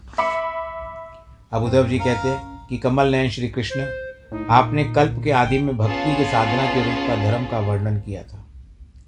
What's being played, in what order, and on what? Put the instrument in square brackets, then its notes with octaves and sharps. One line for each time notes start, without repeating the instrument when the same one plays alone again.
[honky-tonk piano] E5 B5 D6 C#7
[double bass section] C#2 F#2 C4
[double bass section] C#4 [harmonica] A#4 F5
[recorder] C5
[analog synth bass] A2 [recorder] D#4
[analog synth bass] A#2
[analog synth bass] F#1 [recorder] G5
[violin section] B3 C#4 F4 G#4 F5 A5